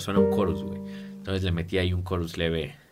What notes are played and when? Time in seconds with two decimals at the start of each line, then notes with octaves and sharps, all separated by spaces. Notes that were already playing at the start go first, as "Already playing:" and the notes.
0.16 G3 A#4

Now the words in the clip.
suena un chorus, güey. Entonces le metí ahí un chorus leve,